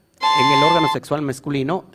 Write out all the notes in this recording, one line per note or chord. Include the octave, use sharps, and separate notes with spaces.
A5 C6